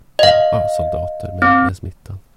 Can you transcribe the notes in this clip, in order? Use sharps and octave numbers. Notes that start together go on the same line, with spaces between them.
D#5 F5
C4